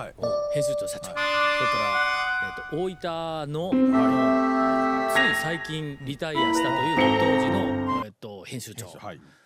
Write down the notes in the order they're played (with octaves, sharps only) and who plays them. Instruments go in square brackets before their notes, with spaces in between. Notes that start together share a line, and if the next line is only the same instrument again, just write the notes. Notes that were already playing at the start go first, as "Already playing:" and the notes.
[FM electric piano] D5
[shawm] D4 [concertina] C6 D6 D#6
[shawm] F#5
[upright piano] C4
[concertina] A3 G4 E5
[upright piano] G#6 A#6 F7
[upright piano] A#3 E4 [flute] B5
[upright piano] B4 [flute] A#5
[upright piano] G#1 C#7 G7 [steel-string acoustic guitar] C4 A4
[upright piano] G1
[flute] C6